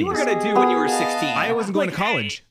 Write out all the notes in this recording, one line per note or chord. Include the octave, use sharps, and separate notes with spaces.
B3 G4 G#4 D#5
B3 F#4 G4 A#4 D#6
D#5 F5 F#5 A5